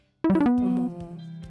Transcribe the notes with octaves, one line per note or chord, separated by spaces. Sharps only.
E4
G3
E4
D4
B3